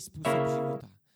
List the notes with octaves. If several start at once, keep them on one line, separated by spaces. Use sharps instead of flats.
C#3 A#3 E4 C#5 E5